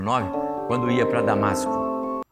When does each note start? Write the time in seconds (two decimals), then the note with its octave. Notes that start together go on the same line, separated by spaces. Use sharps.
0.06 A5
0.20 C#4
0.33 D3
0.57 G4
0.69 C6
0.86 C4
1.00 D#3
1.15 G2
1.36 E5
1.50 A5
1.66 A3
2.03 C#6